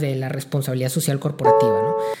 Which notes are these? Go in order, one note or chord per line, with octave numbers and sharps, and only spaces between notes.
A4 C#5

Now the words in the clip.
de la responsabilidad social corporativa, ¿no?